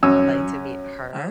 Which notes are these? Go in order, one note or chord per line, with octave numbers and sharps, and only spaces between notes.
F#2 C#4 E6